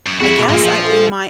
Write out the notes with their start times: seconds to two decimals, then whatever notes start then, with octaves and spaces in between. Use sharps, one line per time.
0.06 F#2
0.20 F2 E4 F#4 G#4
0.38 B2 D6
0.49 A#1 A#2 G#3 A#3
0.63 F3
0.85 A4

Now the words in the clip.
I guess I in my